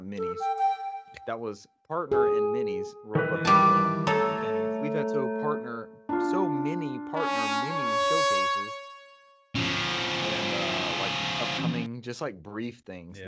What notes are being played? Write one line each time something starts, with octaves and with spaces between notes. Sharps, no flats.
A4
G5
G5
G#4
D#3 E3 B4
G3 A5
A3 A4 C#5 A#5
D4 F4
C#4
C#5
F3 C#4